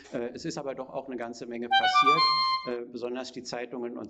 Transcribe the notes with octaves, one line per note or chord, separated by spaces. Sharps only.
G5
F#5
D6
D6
C6